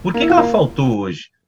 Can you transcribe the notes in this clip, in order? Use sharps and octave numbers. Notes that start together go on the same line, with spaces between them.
A#3
E4
F4
A#3